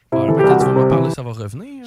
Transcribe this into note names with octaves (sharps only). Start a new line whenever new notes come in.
C3 E4
E3 A4
C2 G4
F#4
C2 G4
C3
E3